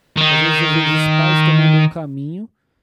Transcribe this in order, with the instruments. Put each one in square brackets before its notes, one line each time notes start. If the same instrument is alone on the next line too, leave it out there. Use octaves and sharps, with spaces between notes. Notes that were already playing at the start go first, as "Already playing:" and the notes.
[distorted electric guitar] D#3 D#4